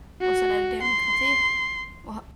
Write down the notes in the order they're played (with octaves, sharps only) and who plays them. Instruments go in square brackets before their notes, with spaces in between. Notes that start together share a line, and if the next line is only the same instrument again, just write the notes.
[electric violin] F#4
C6